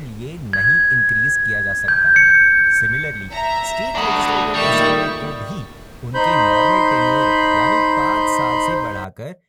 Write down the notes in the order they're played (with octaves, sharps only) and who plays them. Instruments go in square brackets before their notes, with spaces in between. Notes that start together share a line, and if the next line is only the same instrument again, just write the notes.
[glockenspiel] G#6
G6
C#7
[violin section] E5 A#5
[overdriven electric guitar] D4 F#4 [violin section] A4 [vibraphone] B5 D#6
[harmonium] A#2 D#3 A3 [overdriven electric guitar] G3 [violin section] G5 C#6 E6
[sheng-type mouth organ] D#4 C5 B5 G6